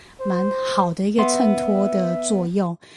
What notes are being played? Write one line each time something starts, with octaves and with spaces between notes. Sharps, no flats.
C5
B3 E5 C6